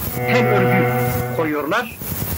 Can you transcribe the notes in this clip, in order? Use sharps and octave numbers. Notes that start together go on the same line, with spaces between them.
B2 A#3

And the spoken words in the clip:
tel örgü koyuyorlar.